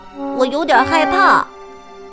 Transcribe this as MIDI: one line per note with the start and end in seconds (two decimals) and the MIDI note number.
0.15 0.49 61
0.72 1.40 61
0.72 1.34 67